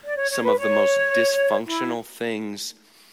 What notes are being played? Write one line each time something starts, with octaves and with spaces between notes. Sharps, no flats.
D5
C#5
C#5
B4
C#5
E4